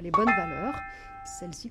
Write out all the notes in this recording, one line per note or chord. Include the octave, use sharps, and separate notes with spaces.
C#6
G5 E6 A6 C7 D#7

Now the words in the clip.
les bonnes valeurs, celles-ci